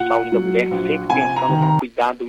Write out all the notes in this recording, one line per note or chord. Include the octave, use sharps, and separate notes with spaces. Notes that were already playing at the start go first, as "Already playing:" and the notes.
Already playing: A#2 F#5
F#3
A#1
C3 G#5
A#5
D#3
A#5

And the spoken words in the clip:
saúde da mulher, sempre pensando num cuidado